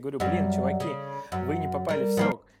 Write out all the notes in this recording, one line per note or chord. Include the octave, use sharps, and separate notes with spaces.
F#2 G3
C#3
F#2
G3 A#4
F3 G3 A#3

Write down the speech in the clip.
говорю, блин, чуваки, вы не попали в срок.